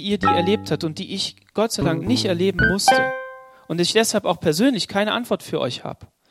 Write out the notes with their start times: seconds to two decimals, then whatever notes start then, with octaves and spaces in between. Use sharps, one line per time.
0.23 G2 G#5 E6 A#6
1.82 C#3 E3
2.07 A2
2.59 C2 B2 A3 F#6 G6
2.88 C5 G5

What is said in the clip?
ihr die erlebt habt und die ich Gott sei Dank nicht erleben musste und ich deshalb auch persönlich keine Antwort für euch habe,